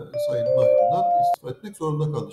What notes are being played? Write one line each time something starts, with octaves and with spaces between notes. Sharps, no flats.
D5
D5
C5
D5
F5
F5
F5